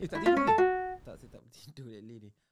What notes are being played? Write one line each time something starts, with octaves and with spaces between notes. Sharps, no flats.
E4
F4
C#4
A4
F#4